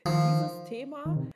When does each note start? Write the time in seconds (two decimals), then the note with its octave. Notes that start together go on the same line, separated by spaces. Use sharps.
0.05 D#3 F3
1.06 D#3
1.16 C3